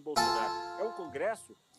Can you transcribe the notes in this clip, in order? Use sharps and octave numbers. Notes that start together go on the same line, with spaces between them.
F4 A4 G#5 A5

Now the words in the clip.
Bolsonaro. É um Congresso